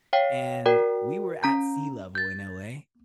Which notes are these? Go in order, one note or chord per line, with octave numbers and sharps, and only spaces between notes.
C#5 F5 G5 C7
F#4 A#4 D5 G5
C#4 A#5 G6
G6 A6